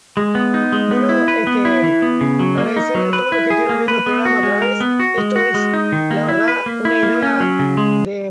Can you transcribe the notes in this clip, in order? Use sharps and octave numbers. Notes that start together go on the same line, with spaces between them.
G#3
B3
D#4
G#3
B3
E4
B4
B3
E4
E3
B3
C#3
F#3
A#3
D#4
F#3
B4
E4
G#4
A#3
B4
B3
F#4
G#3
A#4
B3
F#4
G#3
F#4
G#3
D#4
D#3
A#3
E4
B4
A#3
E4
A#3
C#4
F#3
C#3
G#3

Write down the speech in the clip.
Bueno, este, agradecerle a todos los que estuvieron viendo el programa otra vez. Esto es, la verdad, una idea de